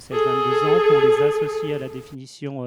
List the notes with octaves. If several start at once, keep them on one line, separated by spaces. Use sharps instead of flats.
G#4 A4